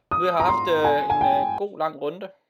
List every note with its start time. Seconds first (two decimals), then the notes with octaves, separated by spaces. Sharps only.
0.11 D#6
0.40 A#5
0.48 C6
0.85 G#5
1.10 G#5
1.21 G5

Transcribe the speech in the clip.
vi har haft øh, en øh, god lang runde